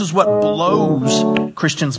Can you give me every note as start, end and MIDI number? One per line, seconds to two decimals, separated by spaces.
0.24 0.53 44
0.24 0.53 56
0.24 0.53 75
0.67 0.95 42
0.67 0.95 47
0.67 0.95 51
1.02 1.46 50
1.02 1.46 54
1.02 1.46 57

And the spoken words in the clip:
is what blows Christians'